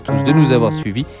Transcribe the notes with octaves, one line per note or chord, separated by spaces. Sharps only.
C#3
D#3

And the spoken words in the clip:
tous de nous avoir suivis